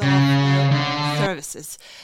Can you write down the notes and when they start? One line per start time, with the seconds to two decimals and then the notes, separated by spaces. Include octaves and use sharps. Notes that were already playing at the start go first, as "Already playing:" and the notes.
0.02 C#3
0.72 D3